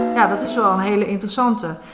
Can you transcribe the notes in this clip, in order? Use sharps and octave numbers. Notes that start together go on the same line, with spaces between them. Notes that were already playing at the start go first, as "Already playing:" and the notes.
Already playing: A#3 D#4 F#4 B4 F5
D#5
B3 E5